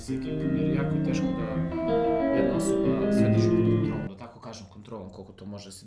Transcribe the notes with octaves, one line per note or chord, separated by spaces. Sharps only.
C3
D#3
F#2
D#3
D#3
F#2
C4
C4
E2
E2
E4
A#3
E4
C#4
G3
E3
G3
C3
G#3
A2
F3
A2
D3
D3